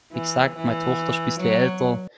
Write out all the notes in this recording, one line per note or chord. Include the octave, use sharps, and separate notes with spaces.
E3
E3
F#3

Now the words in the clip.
Wie gesagt, meine Tochter ist ein bisschen älter.